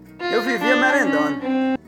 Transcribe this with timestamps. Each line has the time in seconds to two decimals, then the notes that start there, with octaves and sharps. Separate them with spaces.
0.21 F4
0.62 D4
1.02 C#4
1.42 C4